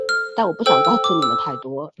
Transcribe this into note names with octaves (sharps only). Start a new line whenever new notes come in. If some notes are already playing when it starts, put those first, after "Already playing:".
Already playing: A4 C5
F6
A4 C5 G5 E6
E6
D6
E6